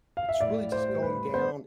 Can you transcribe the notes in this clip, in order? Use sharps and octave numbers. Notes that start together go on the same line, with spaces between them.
F5
E5
A2 D5
C5
G3
B4
B3 C5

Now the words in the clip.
It's really just going down.